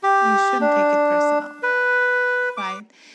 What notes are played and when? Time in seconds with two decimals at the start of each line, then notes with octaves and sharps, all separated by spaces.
0.03 G4
0.61 D4
1.63 B4
2.57 D6